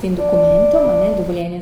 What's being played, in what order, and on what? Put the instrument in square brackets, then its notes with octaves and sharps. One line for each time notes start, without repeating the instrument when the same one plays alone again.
[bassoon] D4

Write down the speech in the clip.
tem dokumentom, ne, dovoljenje